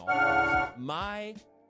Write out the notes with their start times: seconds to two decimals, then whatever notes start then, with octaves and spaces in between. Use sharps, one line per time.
0.08 A2 C#3 D4 F#5 C#6 F6